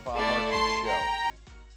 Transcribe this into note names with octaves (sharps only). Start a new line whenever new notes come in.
A3 E4 A4 D5 F5
A5 C6
G5 A#5